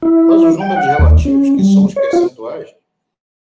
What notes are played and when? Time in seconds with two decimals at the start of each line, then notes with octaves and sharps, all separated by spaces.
0.03 E4
0.60 G5
0.76 F#5
0.99 D#2
1.25 C#4
1.59 G3
1.96 C#5
2.13 F4